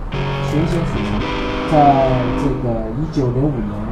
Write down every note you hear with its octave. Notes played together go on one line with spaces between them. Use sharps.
C#3 F#3 G#4
G2 G#3
C4 D#4 G4 B4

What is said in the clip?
群星璀璨。在这个一九零五年